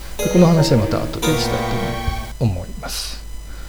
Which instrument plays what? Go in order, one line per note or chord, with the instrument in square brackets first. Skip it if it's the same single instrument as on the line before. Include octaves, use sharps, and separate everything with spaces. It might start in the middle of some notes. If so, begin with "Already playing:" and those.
[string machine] F#3 D#5 C7 [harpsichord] G#4 [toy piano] B4 D5
[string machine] D#2 D#3 [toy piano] D4 E4 C#5
[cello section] A#2 A3 [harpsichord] B3 F4 A#4 [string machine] G5 C#6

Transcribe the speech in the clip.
でこの話はまた後でしたいと思います。